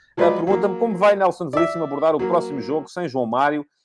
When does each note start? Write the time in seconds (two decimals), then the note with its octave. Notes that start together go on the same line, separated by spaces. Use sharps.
0.17 F3 F#3 G#3 F4 B4 D5
0.47 F#3 A#3
1.53 D5 E5
2.19 F#3 A#3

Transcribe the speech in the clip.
Uh, Pergunta-me como vai Nelson Veríssimo abordar o próximo jogo sem João Mário